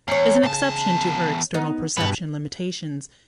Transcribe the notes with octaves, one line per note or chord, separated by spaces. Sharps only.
E2 C#4 C#5
E2 C#3 A5
B3 D#4
G2 B2 B3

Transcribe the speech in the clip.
is an exception to her external perception limitations,